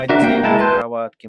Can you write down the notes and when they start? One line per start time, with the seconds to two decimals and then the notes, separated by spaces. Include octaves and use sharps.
0.09 D4 F#4 A#4 E5
0.22 A#3 G5
0.43 G#3 E4 A5
0.59 B4 A5 C6 G6